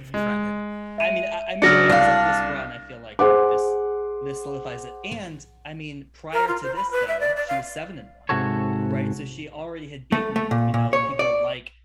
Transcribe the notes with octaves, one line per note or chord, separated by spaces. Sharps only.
G#3
E5 D#7
C#3 F#3 D4 F6 A#6 C#7
C2 D4 F5
G#4 C5 F#5 D6
A#4
F4
C5
B5
B4
E5
D5
D5
F5
G#2 C3 F#4 A4 C#5
A3
A3
A#2
A#2
C#5
D5